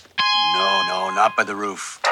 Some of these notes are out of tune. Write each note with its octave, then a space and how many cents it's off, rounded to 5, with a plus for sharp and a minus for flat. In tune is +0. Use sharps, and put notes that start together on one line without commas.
G#5 +0 C6 +0